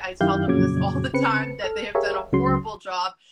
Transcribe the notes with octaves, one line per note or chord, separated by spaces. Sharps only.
F#2 D#3 E4 G4 F5 G6
F2 A#2 C#3 F#3 D6 G#6
C#3 C4 B4 C#7
A4 F6
G4 G#4 A#4 C#5 E5 F5
C#2 C#3 F#3 C6